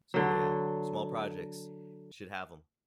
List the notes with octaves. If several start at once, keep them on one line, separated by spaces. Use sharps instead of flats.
D3 F#3